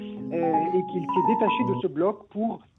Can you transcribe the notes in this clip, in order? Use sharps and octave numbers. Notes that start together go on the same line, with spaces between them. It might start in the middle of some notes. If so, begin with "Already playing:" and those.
Already playing: G#3 B3
C3
G5
F#3 G#5
C#4
B5
A#5
A#3 A5
B5
B2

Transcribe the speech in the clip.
et qu'il s'est détaché de ce bloc pour